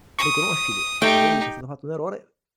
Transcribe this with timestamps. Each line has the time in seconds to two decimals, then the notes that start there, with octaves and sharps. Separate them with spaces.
0.19 C#6 D#6
1.02 A3 D#4 G4 G5